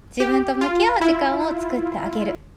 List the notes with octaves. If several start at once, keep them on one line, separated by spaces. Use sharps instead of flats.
G4
F4
E4